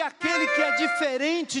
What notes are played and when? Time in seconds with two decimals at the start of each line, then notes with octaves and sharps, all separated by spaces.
0.22 F4
0.34 C5
0.47 D5
0.60 F5
0.71 F5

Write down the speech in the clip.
aquele que é diferente